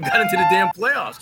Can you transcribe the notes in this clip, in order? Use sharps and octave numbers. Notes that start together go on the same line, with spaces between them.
G5
F5
A5